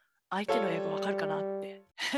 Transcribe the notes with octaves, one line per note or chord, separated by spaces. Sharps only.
G3 F4 A4 C#5